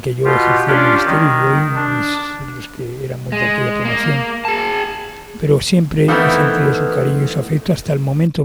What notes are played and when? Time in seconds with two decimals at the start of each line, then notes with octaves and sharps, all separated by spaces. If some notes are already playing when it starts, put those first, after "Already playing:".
0.25 B2 F4 G4
0.67 C#4 D4 F4 G4 D5
1.05 D#3
1.76 D4
3.32 G#3
3.85 A#3
4.45 G#4 A5
6.08 D#3 E3 A3 B3 C4